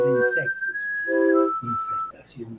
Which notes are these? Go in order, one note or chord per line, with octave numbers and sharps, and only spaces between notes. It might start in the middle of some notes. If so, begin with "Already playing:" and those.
Already playing: F#4 B4
G6
G#6
E4 G4 C5
E6
E6